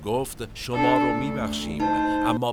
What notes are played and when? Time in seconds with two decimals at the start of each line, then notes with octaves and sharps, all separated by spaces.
0.74 D4 A4
1.12 D2
1.80 D#4 C5 A5